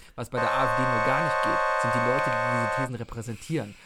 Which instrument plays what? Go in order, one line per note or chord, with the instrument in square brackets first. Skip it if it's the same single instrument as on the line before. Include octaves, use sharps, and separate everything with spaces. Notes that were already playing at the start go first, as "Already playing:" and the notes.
[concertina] C5 C#5 D#5 F#5 A5 C#6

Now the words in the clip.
Was bei der AfD nur gar nicht geht, sind die Leute, die diese Thesen repräsentieren